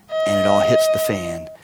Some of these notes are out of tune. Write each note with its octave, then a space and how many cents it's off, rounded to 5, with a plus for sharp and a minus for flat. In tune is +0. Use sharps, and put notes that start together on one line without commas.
D#5 +30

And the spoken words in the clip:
and it all hits the fan